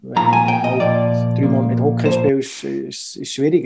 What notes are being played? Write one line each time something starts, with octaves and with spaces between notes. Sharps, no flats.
A#2 F3 A#3 A#5
G#5
G5
D#5
A#2 F3 A#3 D5
A#2 F3 A#3
A#2 F3 A#3 C5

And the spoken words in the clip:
Wenn, wenn mal drei Monate nicht Hockey spielst, ist es schwierig.